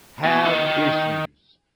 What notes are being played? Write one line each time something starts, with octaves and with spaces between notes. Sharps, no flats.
B2
D#3
D#3